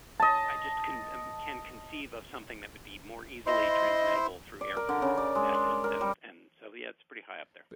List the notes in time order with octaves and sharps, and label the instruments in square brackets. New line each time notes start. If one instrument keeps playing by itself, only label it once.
[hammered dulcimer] D#5 A5
[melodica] E4 C5 C6 [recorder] D#5
[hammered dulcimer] D5
A#4
D3
C#3
D5
G#3
G#3
A#4
G3